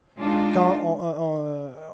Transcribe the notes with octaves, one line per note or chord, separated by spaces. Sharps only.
G#3 D4 D#4 F4